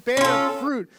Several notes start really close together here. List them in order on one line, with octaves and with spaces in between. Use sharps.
C#4 F4 A4